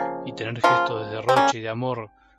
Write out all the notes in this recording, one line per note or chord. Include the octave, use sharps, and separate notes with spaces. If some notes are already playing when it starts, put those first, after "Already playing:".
Already playing: C#3 F3 A#3
C#3 F3 A#3 F4
C4
C#3 G3 A#3 C#4